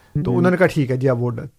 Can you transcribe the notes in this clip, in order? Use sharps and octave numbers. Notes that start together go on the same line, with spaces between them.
D3
F#3
B2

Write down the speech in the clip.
تو انہوں نے کہا ٹھیک ہے جی آپ ووٹ